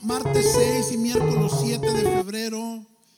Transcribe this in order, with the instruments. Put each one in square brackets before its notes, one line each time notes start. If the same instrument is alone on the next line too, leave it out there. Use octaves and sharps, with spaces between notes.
[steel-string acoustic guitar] A4
[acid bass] C#3 [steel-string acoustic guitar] G#4
[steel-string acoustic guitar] G#4
A4
B4
A4
A4
[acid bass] D#3 [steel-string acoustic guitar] G#4
[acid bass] D#3
C#3
[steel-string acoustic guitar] A4
G#4
F#4